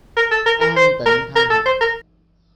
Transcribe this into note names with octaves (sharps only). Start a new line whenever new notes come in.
A#4
A4
A#4
A#4
C5
A#4
A#4
A4
C5
A#4